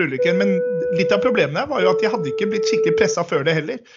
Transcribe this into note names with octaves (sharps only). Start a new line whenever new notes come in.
B4
A4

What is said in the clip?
Ulrikken. Men litt av problemet var jo at de hadde ikke blitt skikkelig pressa før det heller.